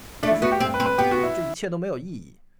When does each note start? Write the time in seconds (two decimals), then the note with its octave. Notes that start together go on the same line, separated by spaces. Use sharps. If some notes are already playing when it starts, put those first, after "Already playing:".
0.23 A3 D4
0.33 E4
0.42 B3 F#4
0.51 G4
0.60 C4
0.74 B4
0.80 C4
0.86 B4
0.98 B3 G4
1.11 F#4
1.23 E4